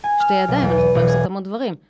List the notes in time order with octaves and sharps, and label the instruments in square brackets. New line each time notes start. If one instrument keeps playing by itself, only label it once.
[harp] G#5
F6
B1
E2
D#7
E1
G#4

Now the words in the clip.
שתי ידיים, אנחנו יכולים לעשות המון דברים.